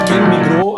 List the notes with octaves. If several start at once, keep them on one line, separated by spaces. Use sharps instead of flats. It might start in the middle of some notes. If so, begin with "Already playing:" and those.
Already playing: B1 D5
A#2 F#3
B1
A#2 F#3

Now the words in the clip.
quem não migrou,